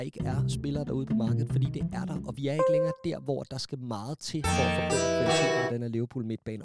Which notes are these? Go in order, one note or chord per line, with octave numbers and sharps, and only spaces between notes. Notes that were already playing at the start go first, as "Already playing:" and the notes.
G#1
C2
D2
B3
D2
A3
A#2
C3
D#3
E3
F#3
C#2
C5
F2 D#3 A#3 A4 G5
E4 G4 B4
D#3 F#4 G4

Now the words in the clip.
ikke er spillere derude på markedet, fordi det er der, og vi er ikke længere der, hvor der skal meget til for at forbedre kvaliteten på den her Liverpool midtbane,